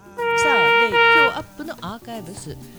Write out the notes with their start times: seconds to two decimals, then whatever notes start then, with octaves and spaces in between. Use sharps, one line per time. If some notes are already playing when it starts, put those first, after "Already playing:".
0.20 A#4
0.93 A#4